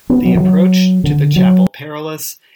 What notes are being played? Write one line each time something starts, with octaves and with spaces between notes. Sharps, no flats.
B3
F#3
E3
F#3
D3
F#3